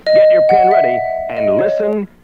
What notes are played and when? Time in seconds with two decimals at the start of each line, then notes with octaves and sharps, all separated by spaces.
0.07 D#5
0.49 F#5
0.71 E5
1.37 D#5
1.59 C#5